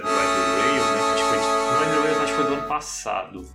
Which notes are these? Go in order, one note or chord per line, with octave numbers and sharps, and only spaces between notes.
A3 C#4 D#6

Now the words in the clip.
Do Ride the Rails, né? Acho que foi de, Ride the Rails acho que foi do ano passado.